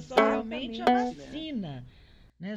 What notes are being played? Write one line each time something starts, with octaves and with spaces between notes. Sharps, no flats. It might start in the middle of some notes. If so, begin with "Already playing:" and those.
A3 C#4
B3